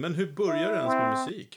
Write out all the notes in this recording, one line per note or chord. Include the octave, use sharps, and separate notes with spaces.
E4
C4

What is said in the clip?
Men hur började du ens med musik?